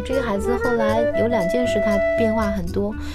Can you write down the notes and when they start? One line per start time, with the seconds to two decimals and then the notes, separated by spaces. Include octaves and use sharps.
0.09 A#4
0.43 G4
0.60 A#4
0.78 C#5
0.95 D5
1.13 E5
1.30 E5